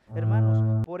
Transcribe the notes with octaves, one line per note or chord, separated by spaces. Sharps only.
A2